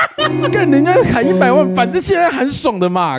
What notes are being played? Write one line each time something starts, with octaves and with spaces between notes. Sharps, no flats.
C3 D#4 F4 F#4
F#3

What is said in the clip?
干人家喊一百万，反正现在喊爽的嘛。